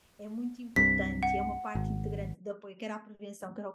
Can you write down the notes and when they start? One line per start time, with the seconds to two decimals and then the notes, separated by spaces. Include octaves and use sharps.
0.76 C2 G2 C3 B6
1.23 F#5
1.75 G#1